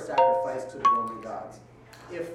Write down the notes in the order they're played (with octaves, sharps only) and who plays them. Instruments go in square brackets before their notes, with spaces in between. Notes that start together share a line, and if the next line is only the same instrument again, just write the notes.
[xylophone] C5 F5 A#5
C#6